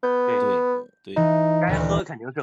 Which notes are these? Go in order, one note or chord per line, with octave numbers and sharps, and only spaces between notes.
B3 G6
E3 D#4
D#1 D2 E3